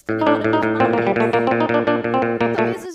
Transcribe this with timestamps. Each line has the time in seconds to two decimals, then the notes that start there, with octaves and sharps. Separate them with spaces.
0.09 A2
0.21 D#4
0.27 A2 D4
0.44 A2
0.53 D#4
0.63 A2
0.80 A#2 C4
0.93 A#3
0.98 A#2
1.07 G3
1.16 A#2 A3
1.33 A#2 A#3
1.47 C4
1.51 A#2
1.60 D#4
1.69 A#2 D4
1.87 A#2 D4
2.04 A#2
2.14 C4
2.22 A#2
2.41 A#2 A#3
2.58 A#2 A3